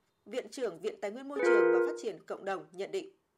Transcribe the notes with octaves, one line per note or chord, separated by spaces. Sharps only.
F4 G#4 A#4 B4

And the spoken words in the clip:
Viện trưởng Viện Tài nguyên Môi trường và Phát triển Cộng đồng nhận định